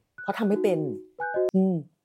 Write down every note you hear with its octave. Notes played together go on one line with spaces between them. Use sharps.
F#6
D#4 F#4
B4 G#5 F#6 G6
F#4 C5 D#5